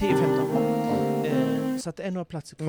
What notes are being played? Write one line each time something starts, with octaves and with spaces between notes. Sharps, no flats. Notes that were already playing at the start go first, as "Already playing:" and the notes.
Already playing: D4
C3 D#3 G3
D#3 A3 A#3 C4
D3 A3 C4 G4
D#3 A3 C4 D#4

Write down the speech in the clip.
10-15, ja. Ja. Eh, så att det är några platser kvar.